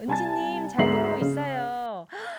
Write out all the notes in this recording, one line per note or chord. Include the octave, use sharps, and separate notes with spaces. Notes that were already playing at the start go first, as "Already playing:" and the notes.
C2 G#5 A5 A6
D2 G#2 B3 E5 C7 F#7
C#3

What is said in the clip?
은지님, 잘 듣고 있어요.